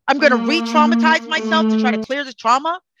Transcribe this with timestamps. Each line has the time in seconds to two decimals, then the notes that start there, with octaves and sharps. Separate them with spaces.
0.20 A#3
1.35 A3